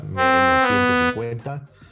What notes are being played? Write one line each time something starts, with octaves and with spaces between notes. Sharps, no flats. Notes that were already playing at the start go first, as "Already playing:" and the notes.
C4
B3